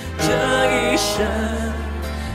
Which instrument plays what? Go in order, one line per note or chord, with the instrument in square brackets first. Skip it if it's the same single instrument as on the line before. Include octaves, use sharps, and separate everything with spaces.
[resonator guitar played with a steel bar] D#3 E3 [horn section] G#3 E4 [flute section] D#5 G5 G#5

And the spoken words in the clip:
这一生